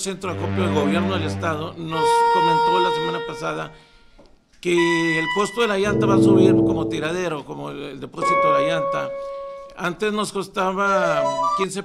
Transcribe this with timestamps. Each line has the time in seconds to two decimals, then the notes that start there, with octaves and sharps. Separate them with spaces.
0.19 G2
1.92 A#4 A#5
4.77 B5
5.85 C2 A2
8.22 C#5
10.86 D5
11.02 E5
11.24 B5
11.42 D6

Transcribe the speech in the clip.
centro de acopio de gobierno del estado, nos comentó la semana pasada que el costo de la llanta va a subir como tiradero, como el, depósito de la llanta. Antes nos costaba 15